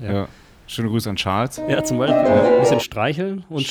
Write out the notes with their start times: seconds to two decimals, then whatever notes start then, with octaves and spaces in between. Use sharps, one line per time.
1.58 D#4
2.07 C4 D4 D#5 E5
2.25 E2 A#2 G#3 C5
2.42 C#4 F4 F#4 B4 G5
2.62 A4 A#4 D5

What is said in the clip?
Ja, ja. Schöne Grüße an Charles. ja zum Beispiel. Ja. Ein bisschen streicheln und Charles.